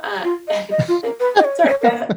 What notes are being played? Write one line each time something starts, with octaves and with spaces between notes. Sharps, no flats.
F4
D#5
D#5
F4
A#4
B4
D#5
C#5
C#5
A#4